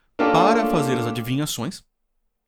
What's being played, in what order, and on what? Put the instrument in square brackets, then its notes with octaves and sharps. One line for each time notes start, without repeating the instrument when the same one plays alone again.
[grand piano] A#3 C#4 D4 F4 G4 A4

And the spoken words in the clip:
para fazer as adivinhações.